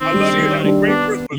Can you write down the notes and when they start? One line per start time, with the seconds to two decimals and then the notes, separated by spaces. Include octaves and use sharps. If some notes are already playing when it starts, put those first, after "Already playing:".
Already playing: D#3 C4
0.14 G3 D4 G4
0.38 D#3
0.63 G3 D4 G4
0.88 B3 D4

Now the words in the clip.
I love you. you, Have a great Christmas.